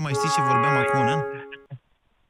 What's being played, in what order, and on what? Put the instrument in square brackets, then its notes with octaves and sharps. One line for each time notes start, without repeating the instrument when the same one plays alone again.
[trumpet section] C#4 G#4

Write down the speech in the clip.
mai știți ce vorbeam Păi- acum un an?